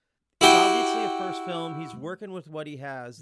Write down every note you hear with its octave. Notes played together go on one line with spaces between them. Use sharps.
E4 F#4 G4 G5